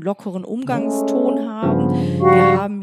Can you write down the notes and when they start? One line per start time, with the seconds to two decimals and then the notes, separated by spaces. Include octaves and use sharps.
0.70 G#3 A3 C#4
1.63 G2 C#3 F3 B3
2.20 G3 F#4 F5 C#6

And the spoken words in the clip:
lockeren Umgangston haben. Wir haben